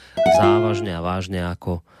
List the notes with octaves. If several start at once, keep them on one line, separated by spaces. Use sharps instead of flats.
E5
F#5
G#5
F4